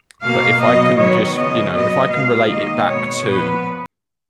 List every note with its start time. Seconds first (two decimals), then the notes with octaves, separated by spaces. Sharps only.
0.22 B2 A#3 F5
0.60 B2 F#3 B3 D#5
0.97 D#3 F#3 B3 C#5
1.35 C#3 F3 B3 D#5
1.73 A#2 F#3 B3 D#5
2.10 B2 G#3 B3 F5
2.49 D#3 A#3 D#5
2.86 B2 G#3 B3 C#5
3.24 A#2 F3 B3 B4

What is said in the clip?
but if i can just you know if i can relate it back to